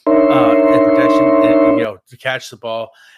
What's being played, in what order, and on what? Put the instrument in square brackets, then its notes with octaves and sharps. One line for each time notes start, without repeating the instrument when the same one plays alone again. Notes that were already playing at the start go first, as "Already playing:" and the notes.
[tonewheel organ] D4 D#4 A#4 C#5 E5 C6